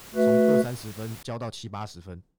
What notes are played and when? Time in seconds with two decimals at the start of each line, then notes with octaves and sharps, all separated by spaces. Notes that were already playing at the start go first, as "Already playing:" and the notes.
0.14 A3 F#4 B4 E5